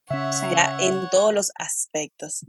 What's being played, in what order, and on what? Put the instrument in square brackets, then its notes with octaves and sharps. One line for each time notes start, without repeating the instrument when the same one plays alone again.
[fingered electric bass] C#3 C#4 [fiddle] C#5 F#5 [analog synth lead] E5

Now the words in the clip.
Ya en todos los aspectos.